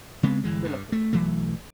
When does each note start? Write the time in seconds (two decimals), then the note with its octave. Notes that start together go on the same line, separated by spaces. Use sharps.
0.23 C#3 G#3 B3 C4
0.44 G1 E3 G#3
0.65 G2
0.92 A3
1.13 B1 E3 F#3 A3